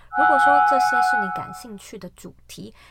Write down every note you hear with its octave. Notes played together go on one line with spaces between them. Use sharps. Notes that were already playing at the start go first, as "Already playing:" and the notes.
F#5 G#5 E6 F#6